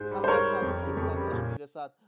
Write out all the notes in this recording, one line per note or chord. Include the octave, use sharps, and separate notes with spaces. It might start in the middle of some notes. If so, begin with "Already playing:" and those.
Already playing: G#2 C5
G3
C5
G#2 A#4 C#5
G3
F2
C#3 G3
F2
C#3 G3
A#2